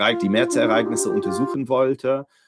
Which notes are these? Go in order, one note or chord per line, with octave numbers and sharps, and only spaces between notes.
F4
F4
D4
D#4
G4
F4
G4
G4
F4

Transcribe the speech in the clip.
die Märzereignisse untersuchen wollte